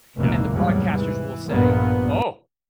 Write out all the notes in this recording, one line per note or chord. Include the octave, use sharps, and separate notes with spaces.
F1 C#2 F#2 A#2 E3 A#3
E2 G#2 C3 F#3 G3
E3
A#1 G2 A#2 A#3 B3